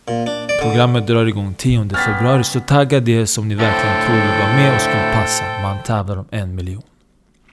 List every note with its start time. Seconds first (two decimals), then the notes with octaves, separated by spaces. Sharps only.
0.08 A#2
0.26 D4
0.49 D5
0.61 D3
1.94 G3 B3 C#4 F6 A6 B6
3.59 A2 D3 A4 C5 G5